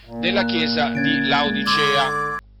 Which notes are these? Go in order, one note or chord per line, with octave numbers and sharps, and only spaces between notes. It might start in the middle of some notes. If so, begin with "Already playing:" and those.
A#2
A#5 F#6
D3 C#4 G#6 A6 D7
G#3
D3 C6 D6 E6 G#6